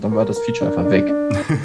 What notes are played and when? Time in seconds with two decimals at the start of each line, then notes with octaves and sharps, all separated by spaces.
0.12 A#4
0.36 A#4
0.60 D4
0.85 D4
1.09 D4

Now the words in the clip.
Dann war das Feature einfach weg.